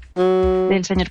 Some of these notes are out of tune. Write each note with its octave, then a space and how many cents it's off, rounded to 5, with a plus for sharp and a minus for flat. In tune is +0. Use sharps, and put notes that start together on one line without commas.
F#3 +10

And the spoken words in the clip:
del señor